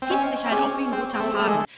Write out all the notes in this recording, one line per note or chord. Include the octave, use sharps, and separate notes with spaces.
C4
C#4 D#5
C4
C#4 G#4
C4 G#4
C4
A3
G#4
A3
G#3